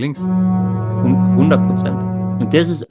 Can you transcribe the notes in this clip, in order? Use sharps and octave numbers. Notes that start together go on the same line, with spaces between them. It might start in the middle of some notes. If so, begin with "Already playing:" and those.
F1 A2 F#3